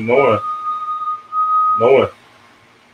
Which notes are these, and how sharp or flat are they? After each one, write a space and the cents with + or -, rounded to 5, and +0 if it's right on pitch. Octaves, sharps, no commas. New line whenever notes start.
D#6 -10
D#6 +15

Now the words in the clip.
Não é. Não é.